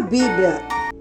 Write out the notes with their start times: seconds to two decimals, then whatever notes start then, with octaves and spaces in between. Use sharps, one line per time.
0.19 D#4 A4 D5 F#5
0.70 A#5 D6